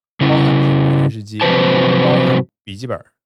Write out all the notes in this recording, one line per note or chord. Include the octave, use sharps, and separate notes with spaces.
C#3 C#4 E4
C3 F3 F#3 B4 C5 A5